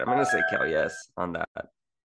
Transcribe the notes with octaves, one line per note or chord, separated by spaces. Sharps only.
F#5
E5
G#6
G6